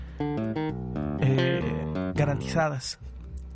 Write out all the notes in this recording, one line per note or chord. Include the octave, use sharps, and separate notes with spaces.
D3
A2
D#3
B1
D2
G2
F3
D#2
F#2
G#1
C2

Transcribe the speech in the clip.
eh, garantizadas.